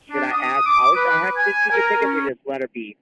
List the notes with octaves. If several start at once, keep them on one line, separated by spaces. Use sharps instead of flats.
D4
D#6
D6
B4
G#5
A#4
C#4